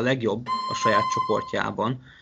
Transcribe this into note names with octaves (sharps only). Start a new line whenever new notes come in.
C6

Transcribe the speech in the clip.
legjobb a saját csoportjában,